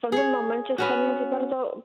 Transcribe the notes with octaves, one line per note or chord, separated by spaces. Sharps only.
G#4 C#5
B3 C#4 F#4